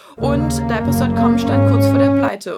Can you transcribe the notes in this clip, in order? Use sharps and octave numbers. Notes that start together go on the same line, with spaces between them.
D#2 C#3 A#3
F#1 F#2 C#3
A#3
G#1 G#2 C#4